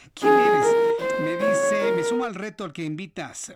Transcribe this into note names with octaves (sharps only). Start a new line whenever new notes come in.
G#4
A#4
C5
C#5
A#4